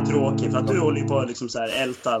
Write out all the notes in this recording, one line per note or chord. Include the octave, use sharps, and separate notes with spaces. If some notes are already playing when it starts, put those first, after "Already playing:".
Already playing: A2 C#3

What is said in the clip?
tråkig. För att du håller ju på och liksom så här ältar